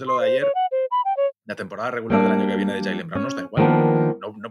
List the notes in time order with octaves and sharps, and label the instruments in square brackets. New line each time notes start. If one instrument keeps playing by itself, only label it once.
[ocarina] C6
C5
C#5
F#5
C5
B5
G5
C#5
[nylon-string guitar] G3 A#3 D4
C#4
D#3 F3 G3 A#3 B3 D4